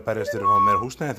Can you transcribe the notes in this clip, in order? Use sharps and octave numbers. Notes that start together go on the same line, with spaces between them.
B4
D5
B4
C#6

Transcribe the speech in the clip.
að berjast fyrir að fá meira húsnæði.